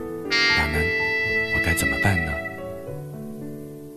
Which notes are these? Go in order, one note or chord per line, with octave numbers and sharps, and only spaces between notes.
A#3
E5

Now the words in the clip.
亚楠，我该怎么办呢？